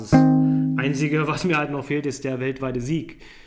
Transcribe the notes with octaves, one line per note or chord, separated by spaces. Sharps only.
D#3 C4